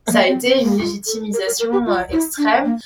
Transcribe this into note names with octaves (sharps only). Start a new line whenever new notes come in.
A#3
C4
C4
A#3
F4
A4
A#4
A#4
A#4
G4
F4
E4
D4
A#3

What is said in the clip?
Ça a été une légitimisation euh, extrême.